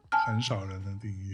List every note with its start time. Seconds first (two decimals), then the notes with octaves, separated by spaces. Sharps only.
0.12 G#5 A5 F6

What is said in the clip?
很少人能定义。